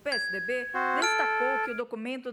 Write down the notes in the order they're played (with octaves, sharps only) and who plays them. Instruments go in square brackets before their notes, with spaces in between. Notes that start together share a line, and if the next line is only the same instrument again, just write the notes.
[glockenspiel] G#6
[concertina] C4 F#4 C5
[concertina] A4 [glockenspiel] F6 D7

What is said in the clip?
PSDB, destacou que o documento